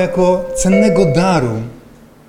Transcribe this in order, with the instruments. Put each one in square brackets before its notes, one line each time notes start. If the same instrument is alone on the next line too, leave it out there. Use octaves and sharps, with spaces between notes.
[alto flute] C5
[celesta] B4 E5 C#7